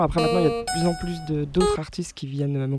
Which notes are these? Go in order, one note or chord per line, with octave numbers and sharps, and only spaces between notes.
A#3
F#5
G#4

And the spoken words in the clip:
Après maintenant il y a de plus en plus d'autres artistes qui viennent euh, me